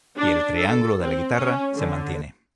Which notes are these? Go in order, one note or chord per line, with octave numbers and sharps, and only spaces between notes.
D4
A4
C4
C#4
D3